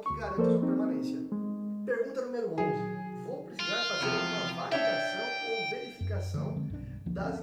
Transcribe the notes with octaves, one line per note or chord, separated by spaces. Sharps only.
D2 C#6
F3 A#3 A4 A#4 C5 D5
C4 D#4
G#3
D#3 F#3 G#4
F4
E2 C3 F3
D4 C#5 E5 G5
F#2
D3 F3 A3
D3 G#3 C4
B1 G2 E3 D4
D2 F3 A#3 D4
C4 C#4